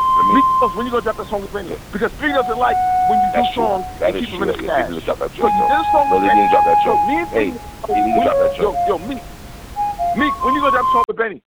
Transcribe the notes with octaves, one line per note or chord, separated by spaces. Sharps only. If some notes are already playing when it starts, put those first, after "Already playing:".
Already playing: C6
F#5
F#5
G#5
F#5
F5
C#5
F5
G#5
F5
C#6
C6
C#6
C6